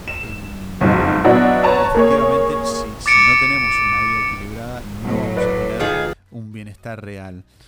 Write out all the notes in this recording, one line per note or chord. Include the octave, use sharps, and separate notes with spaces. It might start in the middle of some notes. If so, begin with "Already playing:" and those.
E7
F#1 B1 F2 G#2
B2 F#3 D4 E4 F#4
B4 C#5 A5 A#5
A#3 G#4 C#5
D6 A6 C#7 D7
A2 F#3
B4 D5
D#3 F4 G#4